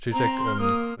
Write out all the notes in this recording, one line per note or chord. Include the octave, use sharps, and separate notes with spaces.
C4 A#5
C6
F6
A#3 D#6